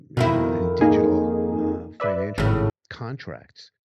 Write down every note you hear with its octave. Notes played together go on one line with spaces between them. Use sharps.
F2 B2 D#3 E4
A#3 D#4 G#4
B4 D5 E5
G#1 A2 C#3